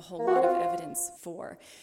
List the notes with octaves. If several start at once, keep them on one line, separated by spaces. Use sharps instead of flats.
A#3
F#4
C4
F4